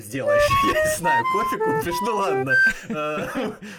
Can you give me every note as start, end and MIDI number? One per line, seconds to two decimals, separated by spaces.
0.25 0.48 74
0.49 0.72 85
0.74 0.93 75
1.04 1.23 82
1.24 1.55 84
1.59 1.81 69
1.91 2.24 83
2.26 2.42 67
2.49 2.68 91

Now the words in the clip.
сделаешь? Я не знаю, кофе купишь? Ну ладно. Э,